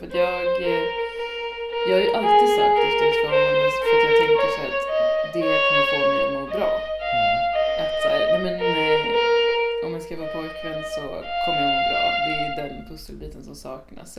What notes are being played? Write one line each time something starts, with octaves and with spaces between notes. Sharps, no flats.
C5
A#4
A#4
A#4
G#4
A#4
C5
A#4
C#5
D#5
C#5
D#5
F5
D#5
A#4
A#4
D#5
F5